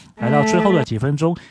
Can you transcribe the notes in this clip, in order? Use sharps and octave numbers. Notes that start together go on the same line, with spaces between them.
A3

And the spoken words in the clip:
来到最后的几分钟，